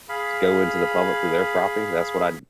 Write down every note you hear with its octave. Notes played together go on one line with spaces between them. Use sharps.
G#4 F5 B5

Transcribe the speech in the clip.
to go into the public through their property. That's what I